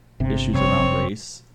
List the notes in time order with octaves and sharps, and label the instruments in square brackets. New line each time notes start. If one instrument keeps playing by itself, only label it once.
[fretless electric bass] G1 C3
[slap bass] F1 [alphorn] C4 [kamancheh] C#5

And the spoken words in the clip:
issues around race.